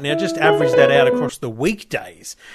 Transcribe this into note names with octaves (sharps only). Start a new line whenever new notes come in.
E4
E4 G#4
B4
B4
B3 C#5
B4
B3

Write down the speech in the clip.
Now, just average that out across the weekdays,